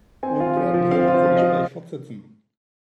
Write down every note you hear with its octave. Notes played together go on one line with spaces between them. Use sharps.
C4 G#5
F4
F3
F3
C4 F5
F4
C5
F3
D#5
F3